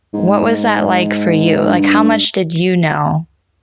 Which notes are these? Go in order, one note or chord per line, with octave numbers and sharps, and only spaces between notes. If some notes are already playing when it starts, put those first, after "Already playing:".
G#2
G2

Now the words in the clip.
What was that like for you? Like how much did you know